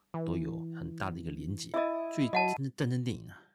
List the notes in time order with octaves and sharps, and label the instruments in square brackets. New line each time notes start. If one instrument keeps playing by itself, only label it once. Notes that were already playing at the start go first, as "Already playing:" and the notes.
[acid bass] E3
[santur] E4 D#6 [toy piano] D#5 E5
[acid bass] F#3 [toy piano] D#5 F#5 A5